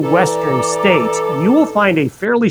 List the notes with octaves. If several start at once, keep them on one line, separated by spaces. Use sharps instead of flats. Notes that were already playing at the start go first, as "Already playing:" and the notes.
E3 A4 D5 A#5 D6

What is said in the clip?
western states, you will find a fairly